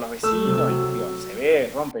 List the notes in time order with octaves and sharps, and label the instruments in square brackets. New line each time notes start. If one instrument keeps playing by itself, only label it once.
[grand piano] A3 E6
C3
E6
F#3